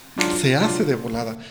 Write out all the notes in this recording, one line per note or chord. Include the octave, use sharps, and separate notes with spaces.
G#2 F#3 D4 F4
G#2 F#3 D4 F4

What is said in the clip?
se hace de volada.